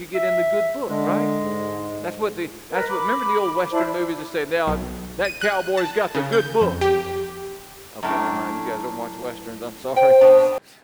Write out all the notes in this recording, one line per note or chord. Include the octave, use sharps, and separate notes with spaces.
E5
D3 G#3
G#2
A#4 B4 D#5
B5 D6
D4 E4 C5 B5
B1
D#7
F#6
A5
C#3
G6
F2
G4
F#2 A2 D4
C5 G5
B2 B3 D4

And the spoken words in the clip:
you get in the good book, right? That's what the that's what remember the old western movies that say now that cowboy's got the good book. Okay, never mind. You guys don't watch westerns. I'm sorry.